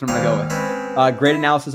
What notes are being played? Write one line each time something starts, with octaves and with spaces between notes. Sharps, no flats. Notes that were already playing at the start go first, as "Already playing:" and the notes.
D#2 G#2 G3 A#3 F5 D#6
G#3 C4 C#4 B4
E4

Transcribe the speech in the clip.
what I'm gonna go with. Uh, great analysis